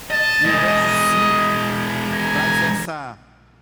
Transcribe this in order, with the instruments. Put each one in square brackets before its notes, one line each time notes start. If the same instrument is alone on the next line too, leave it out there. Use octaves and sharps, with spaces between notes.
[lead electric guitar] D#5 [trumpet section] A5
[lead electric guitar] E3 G#3 [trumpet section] D#5
[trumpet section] G#5 A#5